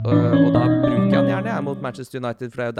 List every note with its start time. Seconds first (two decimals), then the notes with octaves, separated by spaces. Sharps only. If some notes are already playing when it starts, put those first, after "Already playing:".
Already playing: A2
0.12 E3 D4 D5
0.33 C#4 C#5
0.55 B2 D#4 D#5
0.83 D4 D5
0.97 G3
1.12 C#4 C#5